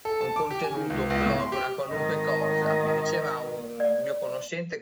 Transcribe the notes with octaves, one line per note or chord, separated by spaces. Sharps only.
A4
A5
D6
G4
G#5
D#3
C#2
C#2
A2
C6
G4
G#1 D#3 D#5
D5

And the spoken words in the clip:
un contenuto, un blog, una qualunque cosa. Mi diceva un mio conoscente